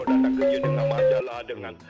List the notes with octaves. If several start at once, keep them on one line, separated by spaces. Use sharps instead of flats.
C4
C#5
D3
C#5
C5